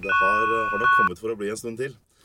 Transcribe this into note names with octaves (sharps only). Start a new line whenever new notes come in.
D#7
C#6 F#6 E7
C#6 F#6